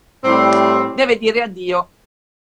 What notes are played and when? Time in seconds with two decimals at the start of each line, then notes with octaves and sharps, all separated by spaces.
0.25 A2 G3 C4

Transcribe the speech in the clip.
deve dire addio